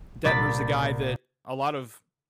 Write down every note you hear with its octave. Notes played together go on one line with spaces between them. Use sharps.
C2 A#2 D5 B5 A6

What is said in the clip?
Detmer's a guy that a lot of